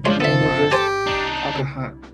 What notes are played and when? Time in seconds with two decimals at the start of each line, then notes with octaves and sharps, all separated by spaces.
0.05 C#2 F3 G#3 D4 C#5 C6
0.20 F3 B3 A4 E5
0.71 G4 C5 G#5 A5
1.07 D4 D#4